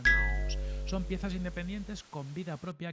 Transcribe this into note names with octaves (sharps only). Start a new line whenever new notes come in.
G1 G#6 B6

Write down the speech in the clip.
entre ellos. Son piezas independientes con vida propia